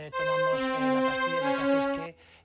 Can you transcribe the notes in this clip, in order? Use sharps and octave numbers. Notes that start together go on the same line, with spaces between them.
C5
C4
C5
C#4